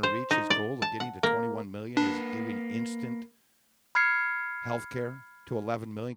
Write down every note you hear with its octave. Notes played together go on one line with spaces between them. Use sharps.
C5
D#4
D5
A5
F#5
A#3
A#3 D4 B4
B5 F6 G#6 C7 C#7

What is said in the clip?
to reach his goal of getting to 21 million? Is giving instant health care to 11 million?